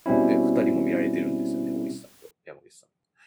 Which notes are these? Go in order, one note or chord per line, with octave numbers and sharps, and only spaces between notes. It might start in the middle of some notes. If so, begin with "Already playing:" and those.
B2 G3 C4 C#4 E4